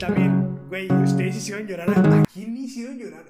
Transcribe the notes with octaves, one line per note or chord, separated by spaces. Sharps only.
G#3
C#3 F#3
C#3 F#3
G#3
F#3
D#3 G#3